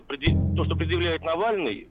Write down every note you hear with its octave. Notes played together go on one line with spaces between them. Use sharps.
F2 C3 D#3 G3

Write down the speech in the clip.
преди- то, что предъявляет Навальный.